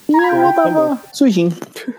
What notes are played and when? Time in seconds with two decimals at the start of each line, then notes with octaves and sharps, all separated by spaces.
0.14 A#5
0.19 G#6
0.24 B5
0.29 G5